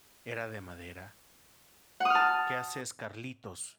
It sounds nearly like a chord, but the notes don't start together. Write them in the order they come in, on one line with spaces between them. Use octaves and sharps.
F#5 D#6 F6 A5